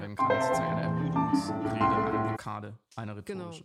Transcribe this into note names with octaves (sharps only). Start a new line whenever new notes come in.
C3 G5 C6
C5 E5
C3
E5 A5
E2 G5 C6
E2
E2
D3
G2 A5 D6
G2
A2
A2
C2 G5 C6
A3
A2